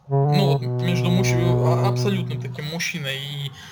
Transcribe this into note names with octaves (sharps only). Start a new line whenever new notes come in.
C#3
D3
C#3
B2